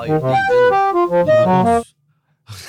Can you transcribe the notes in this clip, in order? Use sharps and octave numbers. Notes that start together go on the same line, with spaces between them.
D#3
C3
G5
B4
G4
F4
F3
D#5
F#3
A#3